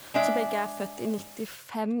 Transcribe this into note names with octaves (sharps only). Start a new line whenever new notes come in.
G#3 D4 E5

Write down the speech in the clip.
som begge er født i 95.